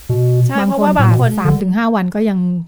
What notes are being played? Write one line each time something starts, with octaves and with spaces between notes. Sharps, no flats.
B2
A2
B2
D3